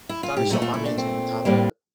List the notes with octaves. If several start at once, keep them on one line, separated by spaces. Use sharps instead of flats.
E4
F4
G4
A#2 A3 A4
F4
E4
D4
C4
A2 G3 A#3